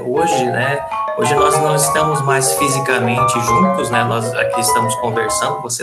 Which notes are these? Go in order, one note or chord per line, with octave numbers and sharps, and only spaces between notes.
A4 G#5
C5 E5 G5
F5
A#5 D#6 G6
E5
A5 C#6
D#5
F#5 A5 C6
G4 D6
A#4 D#5 G5 A#5
C#5
F5 A#5 C#6
F5 D6
G#5 C#6 F#6
G4
A#4 C#5 E5 G5
B4 C#6
E5 G#5
G4
B4 D5 F#5 A#5
D#5 D6
G#5 C6 E6
A4 C6
C#5 F5
D5
F#5 B5 D6
G#4
B4 E5
C#5
F#5 B5 D#6
A4 B5
C5 E5
D#5
G5 C6 E6
D#5 C6
G5 B5